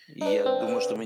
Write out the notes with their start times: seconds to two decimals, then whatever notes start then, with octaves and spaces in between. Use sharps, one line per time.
0.21 D#4
0.25 D4 B4
0.46 C4
0.66 B4